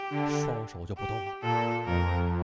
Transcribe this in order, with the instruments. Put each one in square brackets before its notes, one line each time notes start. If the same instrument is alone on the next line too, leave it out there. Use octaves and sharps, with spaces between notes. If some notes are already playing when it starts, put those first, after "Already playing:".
Already playing: [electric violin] G4
[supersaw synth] D3
[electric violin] G4
[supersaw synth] A#2 [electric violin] A4
[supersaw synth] F2 [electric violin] A#4